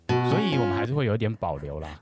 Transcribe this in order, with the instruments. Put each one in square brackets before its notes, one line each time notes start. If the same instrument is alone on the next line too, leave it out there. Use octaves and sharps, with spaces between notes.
[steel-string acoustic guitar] B2 [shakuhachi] F#4
[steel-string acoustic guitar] C#4
[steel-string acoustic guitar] C#4 [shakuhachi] F4